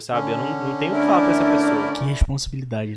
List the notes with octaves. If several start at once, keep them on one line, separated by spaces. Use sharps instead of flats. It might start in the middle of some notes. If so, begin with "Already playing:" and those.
D3 C#4
A3 D4 E4 A#4 D5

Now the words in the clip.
sabe? Eu não, não tenho o que falar pra essa pessoa. Que responsabilidade,